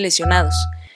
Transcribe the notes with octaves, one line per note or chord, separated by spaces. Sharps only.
E2 F#5 E6